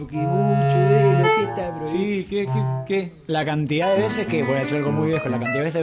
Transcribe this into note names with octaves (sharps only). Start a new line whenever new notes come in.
C#3
A4
A#2
C3
B4
A2
B3
A#2
B3
D4
A2
D#5
A#2
E5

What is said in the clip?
porque mucho de lo que está prohibido. Sí, ¿qué, qué, qué? La cantidad de veces que, voy a decir algo muy viejo, la cantidad de veces